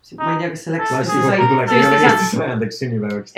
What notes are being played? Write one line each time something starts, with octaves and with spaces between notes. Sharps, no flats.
D#4
A4
G#4
A#4
A4